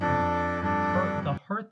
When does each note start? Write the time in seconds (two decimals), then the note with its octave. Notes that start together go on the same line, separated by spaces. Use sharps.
0.01 F2 D4 A4 D5
0.62 G2 D4 A4 D5
0.93 G2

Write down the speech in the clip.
and hurt the hurt